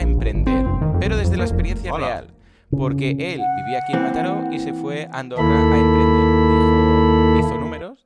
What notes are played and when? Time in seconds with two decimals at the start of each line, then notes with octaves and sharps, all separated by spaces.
0.01 A#1
0.18 A1
0.35 G1
0.47 C4
0.66 F1
0.81 D#3
0.94 F2
1.05 B1
1.24 F2
1.39 A#3
1.51 F1
2.72 C#3
3.39 F#5
3.93 E3 A#3 C4
5.38 D#2 A#3 E4 A4 B5